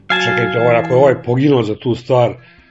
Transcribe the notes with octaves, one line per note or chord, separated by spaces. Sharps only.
F#3 F5 G#5 A5
E3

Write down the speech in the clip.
čekajte, ovaj, ako je ovaj poginuo za tu stvar,